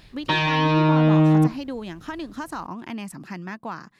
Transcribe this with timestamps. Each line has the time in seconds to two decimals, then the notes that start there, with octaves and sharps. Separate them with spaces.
0.29 D#3